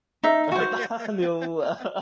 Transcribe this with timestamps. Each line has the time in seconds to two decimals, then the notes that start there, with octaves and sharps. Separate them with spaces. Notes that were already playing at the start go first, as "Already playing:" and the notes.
0.23 D#4 E5
0.52 F#4 C5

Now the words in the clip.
大妞啊